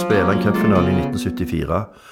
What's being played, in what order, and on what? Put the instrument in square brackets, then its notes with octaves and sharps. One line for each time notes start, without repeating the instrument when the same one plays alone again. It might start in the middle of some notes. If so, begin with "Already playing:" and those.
Already playing: [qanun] F3 [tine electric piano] F#3
[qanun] A#3 C#4
[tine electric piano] F#3 [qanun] A#3
[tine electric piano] G#3
[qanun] D4 F4 A4
[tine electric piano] A3
[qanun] C#3 [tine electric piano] B3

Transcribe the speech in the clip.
spille en cupfinale i 1974.